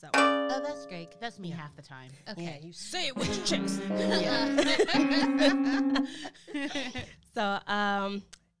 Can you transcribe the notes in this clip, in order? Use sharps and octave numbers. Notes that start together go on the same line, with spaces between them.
C#3 D5
G#1 G#3
A1 G3
G#2
C#4
C4 C#4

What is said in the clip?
So Oh, that's great. That's me yeah. half the time. Okay. Yeah, you say it with your chest. yeah. so, um,